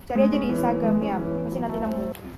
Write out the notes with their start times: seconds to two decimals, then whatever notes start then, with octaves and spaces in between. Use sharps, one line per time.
0.15 G#3
0.32 C#4
0.49 E3
0.67 E3
0.83 G#3
1.01 C#4
1.18 E3
1.35 E3
1.52 F#3
1.69 A3
1.86 C4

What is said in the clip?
Cari aja di Instagramnya pasti nanti nemu.